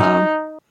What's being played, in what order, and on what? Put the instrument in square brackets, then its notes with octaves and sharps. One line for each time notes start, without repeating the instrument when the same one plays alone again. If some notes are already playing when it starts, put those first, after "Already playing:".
Already playing: [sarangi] D#4